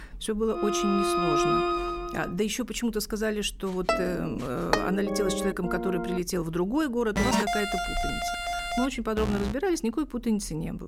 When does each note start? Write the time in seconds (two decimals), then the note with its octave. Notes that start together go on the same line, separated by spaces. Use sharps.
0.53 F4 D#6
3.89 E1 E5
4.73 G#2 D#5
5.07 G3 C#5
5.64 A#3 F4
7.16 A1 G3 B6
7.31 G3 A3 A#5
7.47 F5
9.17 B1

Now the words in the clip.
Все было очень несложно. А, да еще почему-то сказали, что вот э, э, она летела с человеком, который прилетел в другой город, у вас какая-то путаница путаница. Мы очень подробно разбирались, никакой путаницы не было.